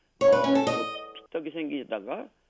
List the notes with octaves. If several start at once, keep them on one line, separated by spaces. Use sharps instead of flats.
C#5
B4
C#4
A4
D#5